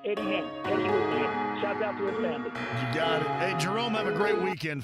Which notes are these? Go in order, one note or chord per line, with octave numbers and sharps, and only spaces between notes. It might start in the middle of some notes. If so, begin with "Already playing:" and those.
Already playing: C#3
D#4 C#5
G#2 F#4
G#4
B2 G#4
B2
A#3
B1
C#3 G#4
F#4
C#3
G#3 B4
G#4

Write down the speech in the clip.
Eddie Hannon. Eddie who, man. Shouts out to his family. You got it. Hey, Jerome, have a great weekend.